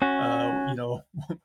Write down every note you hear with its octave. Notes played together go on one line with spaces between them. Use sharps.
C#4 F#4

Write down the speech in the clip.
Uh, you know,